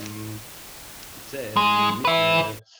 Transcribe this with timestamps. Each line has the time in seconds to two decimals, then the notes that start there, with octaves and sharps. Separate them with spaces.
1.57 G#3
2.05 B4 E5